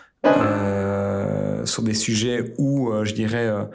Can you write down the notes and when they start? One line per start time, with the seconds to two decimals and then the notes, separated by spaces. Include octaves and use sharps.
0.24 C#4 D4 B4 C5 D#5 G#5
0.40 G#1 D4 E6